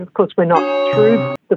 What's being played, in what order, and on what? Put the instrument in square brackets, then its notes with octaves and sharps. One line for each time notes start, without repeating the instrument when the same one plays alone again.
[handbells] D4 F#4 G#5 [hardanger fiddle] C#5
[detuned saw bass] C3 [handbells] D#6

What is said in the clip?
of course, we're not through the